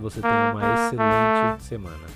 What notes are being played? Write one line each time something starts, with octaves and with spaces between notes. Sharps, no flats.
A#3
A#3
A3